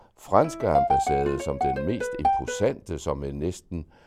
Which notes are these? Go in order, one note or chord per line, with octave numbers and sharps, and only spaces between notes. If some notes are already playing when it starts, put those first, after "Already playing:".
E4
E5
F5
G5
F#5
F4
C#5
F#5
C5
B4
G5
B4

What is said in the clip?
franske ambassade som den mest imposante, som er næsten